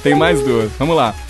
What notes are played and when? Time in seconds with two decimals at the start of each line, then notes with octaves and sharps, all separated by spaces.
0.06 B4
0.12 G5
0.17 F#4
0.23 A4
0.28 G#4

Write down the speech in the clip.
Tem mais duas. Vamos lá.